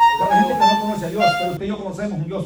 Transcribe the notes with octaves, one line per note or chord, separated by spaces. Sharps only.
A#5
G#5
A5
F5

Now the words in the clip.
Para la gente que no conoce a Dios, pero usted y yo conocemos un Dios